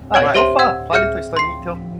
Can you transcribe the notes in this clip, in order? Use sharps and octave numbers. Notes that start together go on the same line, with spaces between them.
C#5 G#6 D7 F#7
G4 C5 E5 C6 D#7
F#5 E6 G#6
G#4 E5 F6 G6 C#7
C6 C7